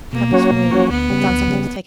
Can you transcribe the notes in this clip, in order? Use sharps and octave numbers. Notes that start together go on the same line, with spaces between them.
B2 A#3
F#3 C#4 F#4 C#5
B2
F#3 C#4 F#4 C#5
D2 B3
C#3 G3
D2
C#3 G3